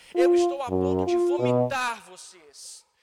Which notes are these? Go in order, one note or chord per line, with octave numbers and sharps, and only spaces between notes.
F4
F#2
F4
B2